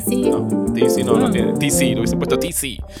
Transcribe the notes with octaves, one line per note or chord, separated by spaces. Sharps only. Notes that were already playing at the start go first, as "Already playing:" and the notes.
G3
D4 F4 A4
A2
G3 D4
A#2
A3 C4 F4 A4
G2
D3 G3 D4 A4
F3
A3 D4 G4 A#4
D3
F3 C4 F4
C3
F3 A#3
F3
C4 G4 A#4